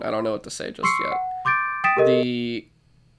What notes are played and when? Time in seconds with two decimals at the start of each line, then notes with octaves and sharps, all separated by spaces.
0.83 C6 C#6 E6 C7 C#7
1.12 F#5
1.45 C6 D6 G6 A6 D7
1.84 G5 D#6 A6 B6 D7 E7
1.97 G4 A4 A#4 D#5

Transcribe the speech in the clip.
I don't know what to say just yet. The